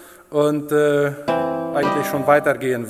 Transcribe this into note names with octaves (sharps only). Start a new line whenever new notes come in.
E3 C4
G3 G4 D#5